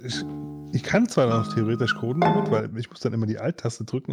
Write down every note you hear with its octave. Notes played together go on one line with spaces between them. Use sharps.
D2
G#1 D#6
G#1 G3 G#4 F5 A5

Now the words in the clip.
Ich, ich kann zwar noch theoretisch coden damit, weil ich muss dann immer die Alt-Taste drücken,